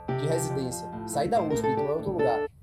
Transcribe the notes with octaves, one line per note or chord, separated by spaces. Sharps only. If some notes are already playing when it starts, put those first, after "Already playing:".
Already playing: F2
C3 G4
F3
F2
F3
A2
A3
A2 C5
A2 A#4
A4
D4 G4
A2
D4 A4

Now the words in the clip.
de residência, sair da USP e ir para outro lugar,